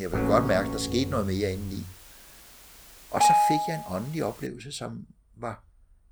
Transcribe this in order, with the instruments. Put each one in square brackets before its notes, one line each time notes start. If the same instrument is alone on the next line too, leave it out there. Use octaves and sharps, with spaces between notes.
[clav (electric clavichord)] A1 F#3 [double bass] A#3 C#4
[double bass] F#2
[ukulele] D#5 G#5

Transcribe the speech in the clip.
Jeg ville godt mærke, at der skete noget mere indeni. Og så fik jeg en åndelig oplevelse, som var